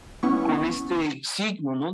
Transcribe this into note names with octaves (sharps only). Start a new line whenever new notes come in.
B3 C#4 E4 C#6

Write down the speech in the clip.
con este signo, ¿no?